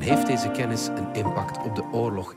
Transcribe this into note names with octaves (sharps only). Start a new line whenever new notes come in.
C3 A#3 D4 F5
D3 F3 D4 A#5
G5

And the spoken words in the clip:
heeft deze kennis een impact op de oorlog